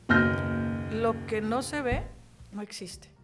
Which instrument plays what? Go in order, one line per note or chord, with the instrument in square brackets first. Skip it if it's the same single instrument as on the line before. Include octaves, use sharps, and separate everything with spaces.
[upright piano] F#1 D#2 B2 F6 G6 A#6